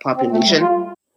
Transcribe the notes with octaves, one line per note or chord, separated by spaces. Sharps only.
C4
A3
G3
F4